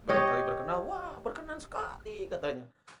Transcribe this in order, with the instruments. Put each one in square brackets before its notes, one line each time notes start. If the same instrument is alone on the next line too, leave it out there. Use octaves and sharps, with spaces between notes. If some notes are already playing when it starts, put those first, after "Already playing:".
[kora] G4 C#5 D#5